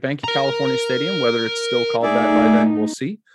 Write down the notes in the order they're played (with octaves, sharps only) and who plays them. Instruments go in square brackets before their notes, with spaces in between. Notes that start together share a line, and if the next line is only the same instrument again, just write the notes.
[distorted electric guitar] A#4 A#5
[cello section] A3 D#4 [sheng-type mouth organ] G#4 D5 E5